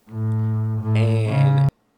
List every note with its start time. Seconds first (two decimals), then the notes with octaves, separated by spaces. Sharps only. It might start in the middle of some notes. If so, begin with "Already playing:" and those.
0.10 A2
0.80 A2
1.27 C#3